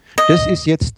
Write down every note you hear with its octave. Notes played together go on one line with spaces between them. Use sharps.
D#5